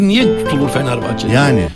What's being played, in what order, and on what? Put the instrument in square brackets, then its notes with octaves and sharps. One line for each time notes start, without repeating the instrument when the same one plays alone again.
[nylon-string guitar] A2 A4
C5
A4
G3 G4
E4
A2 C4
E4
G3 A4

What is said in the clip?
niye tutulur Fenerbahçe'de? Yani.